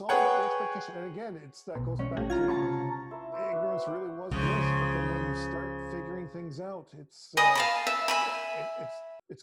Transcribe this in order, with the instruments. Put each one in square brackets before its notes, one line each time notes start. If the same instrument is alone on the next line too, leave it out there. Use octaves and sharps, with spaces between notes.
[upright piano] G#4 B4 C#5 F#5 G5
[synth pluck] B1 B2
[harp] C#4
[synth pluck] A1 A3 G4
[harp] F4 [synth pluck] A#5 F6 G#6
[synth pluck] C#3 [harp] A5 A#5 C#6
[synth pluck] C3
[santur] E4 E5 C6
E4 F#4 C5 E5
B3 D4 F#4
C4 C#5 F5 C6
D5 F#5 G5
[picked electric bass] C#2 [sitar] C#3 F3
[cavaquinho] D#5 G#5 B5 D#6
F5 A5 B5
E5
E5 G#5 B5